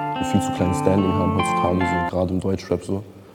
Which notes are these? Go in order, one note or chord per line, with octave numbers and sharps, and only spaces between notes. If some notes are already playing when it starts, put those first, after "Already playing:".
Already playing: D3 F5 A5
C4
D3
A3
F3 G5 C6
C4 F5 A5